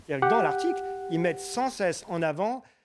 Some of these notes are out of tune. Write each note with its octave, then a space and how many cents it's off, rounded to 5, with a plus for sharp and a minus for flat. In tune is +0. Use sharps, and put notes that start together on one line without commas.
G4 +0 F#5 +0